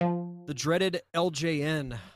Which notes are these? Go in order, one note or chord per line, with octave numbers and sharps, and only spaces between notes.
F3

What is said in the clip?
the dreaded LJN